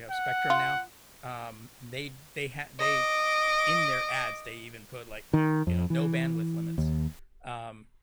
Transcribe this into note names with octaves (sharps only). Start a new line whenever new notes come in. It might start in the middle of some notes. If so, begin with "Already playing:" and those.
F#5
F4
D#5 D6
D#3
F2
E3
D#2